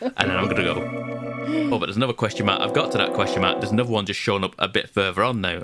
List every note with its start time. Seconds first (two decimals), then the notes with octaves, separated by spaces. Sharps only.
0.21 B2 A#3 C#4 D5 E5 C#6
2.30 E3 F#3 B3 C4 C#5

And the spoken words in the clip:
then I'm gonna go. Oh, but there's another question mark. I've got to that question mark. There's another one just showing up a bit further on now.